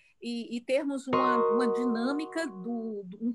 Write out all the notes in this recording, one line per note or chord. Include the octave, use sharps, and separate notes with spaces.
F#4 A#4 D#5 C6 C#6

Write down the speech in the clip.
e, e termos uma, uma dinâmica, do, do